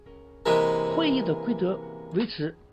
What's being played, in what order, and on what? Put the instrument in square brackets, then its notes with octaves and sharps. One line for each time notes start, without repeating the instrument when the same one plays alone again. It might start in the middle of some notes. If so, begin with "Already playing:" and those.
[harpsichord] C3 E3 G#3 A#3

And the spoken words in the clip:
会议的规则维持